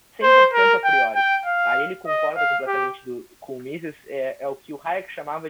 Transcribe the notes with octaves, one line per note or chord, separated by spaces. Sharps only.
C5
A#4
G5
G5
F5
D#5
F5
G4